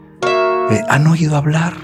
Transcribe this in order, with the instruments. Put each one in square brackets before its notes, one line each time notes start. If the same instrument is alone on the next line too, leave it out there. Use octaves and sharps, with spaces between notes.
[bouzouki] A#3 E5 [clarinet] F#4